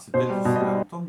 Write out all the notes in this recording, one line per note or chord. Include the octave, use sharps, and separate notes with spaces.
B2 C5
G3
B2
D#5
G3